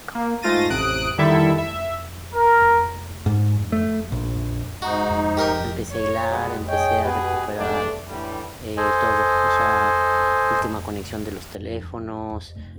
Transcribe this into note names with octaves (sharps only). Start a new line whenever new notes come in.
A#3
G#2 A3 F4 A6 A#6 D#7
A1 C3 D#6 F#6 D7
D3 D#3 G3 E4 A4 E5
E5
A#4
G#2
A3
A#1
G#2 D#4 F#4
G4 A#4 D#5
C#5
B2 G3 G#3 B3
G#4 C#5 D#5 G5
B2 B3 G4 G#4 B4
E2 G2 A3 D4
A2 D3 E3 G3
A4 C5 D#5 G#5